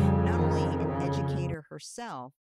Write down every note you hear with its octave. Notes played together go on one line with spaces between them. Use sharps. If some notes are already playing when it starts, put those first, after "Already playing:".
Already playing: F2 C#3 G3
D#3
C#3